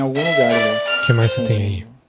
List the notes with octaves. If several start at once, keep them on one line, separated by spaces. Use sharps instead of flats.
E5
D5
F6
C5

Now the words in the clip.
algum lugar já. O que mais você um, tem aí?